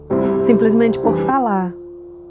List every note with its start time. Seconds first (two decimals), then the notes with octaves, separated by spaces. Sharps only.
0.10 C2 C3 G3 C4 E4
1.03 E3 G3 D4 G4